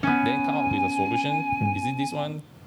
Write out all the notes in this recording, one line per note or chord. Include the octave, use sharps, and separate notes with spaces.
B3 C#4 G#5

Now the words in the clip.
then come up with a solution. Is it this one?